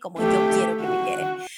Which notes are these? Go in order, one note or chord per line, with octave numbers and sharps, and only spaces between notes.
A3 G4
F#4